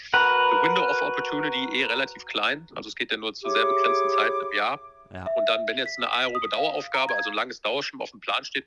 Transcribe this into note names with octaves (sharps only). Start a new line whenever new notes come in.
F#4 A#4 B4 F#5
E4 G4 G#4 C#5 D6
E5
B6
B6
D#6
F5
A#5
G#6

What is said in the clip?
the window of opportunity eh relativ klein. Also es geht ja nur zu sehr begrenzten Zeiten im Jahr. Ja. Und dann, wenn jetzt eine aerobe Daueraufgabe, also ein langes Dauerschwimmen auf dem Plan steht